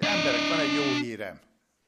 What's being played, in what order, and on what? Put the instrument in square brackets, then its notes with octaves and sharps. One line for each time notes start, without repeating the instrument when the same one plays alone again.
[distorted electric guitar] D4 D#5